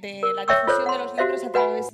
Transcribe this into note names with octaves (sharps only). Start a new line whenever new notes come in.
A#4
C#5 E5 G5 C#6 E6
F4 A4 C5 C#5
F#5 C6
F#4 G4 C5 E5 F5
F#4 B4 F#5 G#5 B5